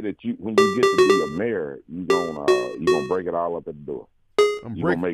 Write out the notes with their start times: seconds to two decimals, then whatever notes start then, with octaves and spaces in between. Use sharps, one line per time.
0.58 G4
0.83 G4
0.98 F#4
1.09 G4
2.10 G4
2.48 F#4
2.87 F#4
4.39 G#4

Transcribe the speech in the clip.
that you when you get to be a mayor, you gonna uh, you gonna break it all up at the door. I'm You breaking. gonna